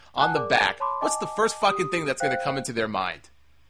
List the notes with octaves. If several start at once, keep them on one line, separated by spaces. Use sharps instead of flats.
F#5 G#5 A5 F#6
G#4 A#4 D5 D6
C#5 A5 B5 C6 D6
D#5 G#5 A5 D6
G4 D#6
C5 F5 G5 F#6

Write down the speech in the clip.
on the back, what's the first fucking thing that's going to come into their mind?